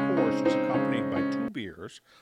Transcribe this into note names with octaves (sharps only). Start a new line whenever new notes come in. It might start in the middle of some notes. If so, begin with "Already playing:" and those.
Already playing: C#3 G#3 C#4
C4 D#4
C4 D#4
C#3 G#3 C#4
C#4